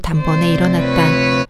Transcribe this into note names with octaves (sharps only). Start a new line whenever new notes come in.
D2 C3 F3 C5 D5
B4 C#5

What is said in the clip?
단번에 일어났다.